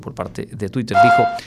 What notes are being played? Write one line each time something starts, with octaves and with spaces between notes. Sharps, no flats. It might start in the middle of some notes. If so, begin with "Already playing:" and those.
F5